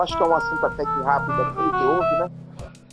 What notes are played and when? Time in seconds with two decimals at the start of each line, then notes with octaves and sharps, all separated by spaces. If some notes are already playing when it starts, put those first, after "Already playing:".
0.11 E4
0.30 A#4
0.84 A4
1.08 A#4
1.29 D4
1.57 G4
1.73 F#4
2.01 E5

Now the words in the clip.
acho que é um assunto até que rápido aqui que houve, né?